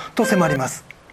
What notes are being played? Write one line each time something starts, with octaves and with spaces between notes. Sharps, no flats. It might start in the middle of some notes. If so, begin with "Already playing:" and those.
C5